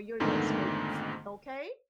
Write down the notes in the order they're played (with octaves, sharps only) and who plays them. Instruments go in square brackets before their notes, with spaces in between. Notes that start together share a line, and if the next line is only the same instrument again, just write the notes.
[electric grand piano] F2 G#2 D3 D#3 A3 B3